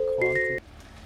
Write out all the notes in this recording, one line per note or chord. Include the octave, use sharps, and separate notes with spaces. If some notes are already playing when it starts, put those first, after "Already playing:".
Already playing: A4 C5
F#4 C7
A#6